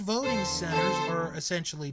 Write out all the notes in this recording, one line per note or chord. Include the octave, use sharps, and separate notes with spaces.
E2 D3 F3 A4 C5
A4 C5